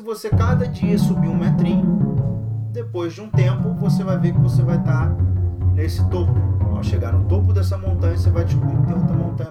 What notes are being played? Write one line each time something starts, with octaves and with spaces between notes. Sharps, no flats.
F#2 A2
D3 F#3
F3 G#3
D3 F#3
D3 F#3
F3 G#3
D3 F#3
F3 G#3
F#3 A3
F3 G#3
C#3 F3
A2 C#3
B2 D3
C#3 F3
F3
D3 F#3
C#3 F3
C#3
B2 D3
B2 D3
D3 F#3
B2 D3
F2
F#2
F2
F#2
F2
F#2
F#2
B2
F#2 A2
F2 G#2
A2
F2 G#2
F#2
G#2
F#2
F2
F#2
F#2
F2 G#2
F#2 A2
B2 D3
A2 C#3
B2 D3
F3
F#3
C#3 F3
A2 C#3